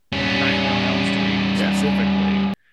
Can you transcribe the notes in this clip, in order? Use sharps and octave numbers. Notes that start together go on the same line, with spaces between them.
G3 C#4